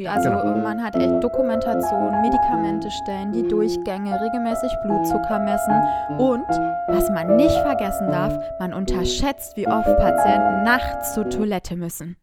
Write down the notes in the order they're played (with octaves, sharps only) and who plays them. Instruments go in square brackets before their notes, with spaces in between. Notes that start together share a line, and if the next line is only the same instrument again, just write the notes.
[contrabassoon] F2 [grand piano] F5
[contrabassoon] G#2
A2
[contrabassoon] F2 [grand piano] E5
[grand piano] E5
C5
E5
F5
[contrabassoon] F2 [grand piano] E5
[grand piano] G#5
F5
[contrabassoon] G#2
[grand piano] G#5
[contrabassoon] C3
[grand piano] G#5
[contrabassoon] E3
F3
[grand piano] F5
E5
[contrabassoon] E3 [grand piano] G#5
[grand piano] F5
E5
F5
[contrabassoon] D3 [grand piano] G#5
[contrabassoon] D3
[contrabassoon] E3 [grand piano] F5
[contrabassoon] F3 [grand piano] E5
[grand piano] E5
[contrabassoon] E3 [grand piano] D5
[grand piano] E5
F5
F5
E5
[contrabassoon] D3 [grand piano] E5
[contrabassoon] B2
[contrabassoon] A2 [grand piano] F5
[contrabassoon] G#2 [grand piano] D5
[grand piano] E5
[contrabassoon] E2 [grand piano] F5
[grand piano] G#5
[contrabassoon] G#2 [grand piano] F5
[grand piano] F5
[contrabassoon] B2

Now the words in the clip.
Ja. Also genau. man hat echt Dokumentation, Medikamente stellen, die Durchgänge, regelmäßig Blutzucker messen und. Was man nicht vergessen darf, man unterschätzt, wie oft Patienten nachts zur Toilette müssen.